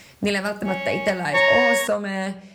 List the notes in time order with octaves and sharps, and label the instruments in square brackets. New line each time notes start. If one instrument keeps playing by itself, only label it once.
[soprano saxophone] C#4
[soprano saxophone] C#5 [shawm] A#5